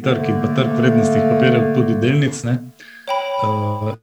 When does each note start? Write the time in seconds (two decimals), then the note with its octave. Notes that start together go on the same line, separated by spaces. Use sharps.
0.01 D3 A3 A#3
3.08 C#5 G5 B5